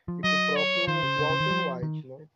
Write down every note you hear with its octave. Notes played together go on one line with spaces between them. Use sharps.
F3
F#3 D#5
C#5
D#3 C5
C#3
C#3
C#3
D#3
F3
D#3